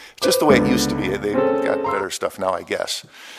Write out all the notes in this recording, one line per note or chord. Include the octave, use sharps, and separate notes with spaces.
B4 C5 D6
C#2 D3 B3
C4 C#4 G#4 A4
A#5 C6 E6